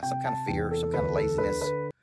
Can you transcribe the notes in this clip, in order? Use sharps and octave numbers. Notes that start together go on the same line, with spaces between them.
C3 G5
A5
E2 G5
A4
D2 B4
A4
D3 B4
B4